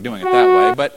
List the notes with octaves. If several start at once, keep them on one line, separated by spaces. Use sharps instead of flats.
F#4